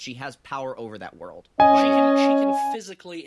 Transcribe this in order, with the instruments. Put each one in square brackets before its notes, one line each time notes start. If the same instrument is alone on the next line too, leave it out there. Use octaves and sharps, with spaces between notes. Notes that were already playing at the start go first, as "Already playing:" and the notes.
[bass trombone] C#4 [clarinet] D#5 [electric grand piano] G#5